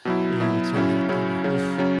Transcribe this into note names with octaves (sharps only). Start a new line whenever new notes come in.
B2 F#3 E4
B2 F#3 E4
C#3 F#3 C#4 E4
C#3 F#3 C#4 E4
C#3 F#3 C#4
C#3 F#3 C#4